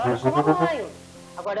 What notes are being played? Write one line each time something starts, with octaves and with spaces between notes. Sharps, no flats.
B2
A#2
C3
D3
D#3
E3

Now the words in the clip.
hora de tomar banho, agora